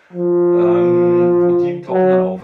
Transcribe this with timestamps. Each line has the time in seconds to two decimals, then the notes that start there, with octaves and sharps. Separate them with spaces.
0.13 F3
1.91 F#3